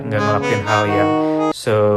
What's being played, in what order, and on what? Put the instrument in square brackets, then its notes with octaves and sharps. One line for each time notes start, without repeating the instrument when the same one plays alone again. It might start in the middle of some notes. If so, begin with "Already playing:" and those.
Already playing: [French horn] C#3
[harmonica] G#3
B3
D#4
[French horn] D#3 [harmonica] F#4
[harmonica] G#4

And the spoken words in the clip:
nggak ngelakuin hal yang se